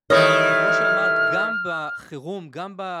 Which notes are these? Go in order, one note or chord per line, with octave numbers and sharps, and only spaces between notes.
D#3 E3 G3 A3 C#5 D#5 F6